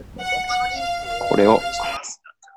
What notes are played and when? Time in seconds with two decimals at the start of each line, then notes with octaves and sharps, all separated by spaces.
0.20 F#5
0.48 F#5
0.77 F5
1.04 F5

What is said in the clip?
これを